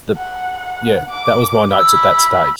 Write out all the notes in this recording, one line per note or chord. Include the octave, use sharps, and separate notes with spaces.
F#5
F#5
D6
B5 E6